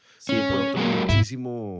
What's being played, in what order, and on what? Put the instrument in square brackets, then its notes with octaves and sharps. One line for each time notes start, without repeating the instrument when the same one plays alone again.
[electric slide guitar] C#4
F#3 G#3 A#3
[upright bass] G#2 A#3 [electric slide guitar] E4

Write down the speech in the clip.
Sí, pero, encuentro muchísimo...